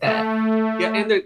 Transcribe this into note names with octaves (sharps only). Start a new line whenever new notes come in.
A3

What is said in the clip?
that. Yeah, and the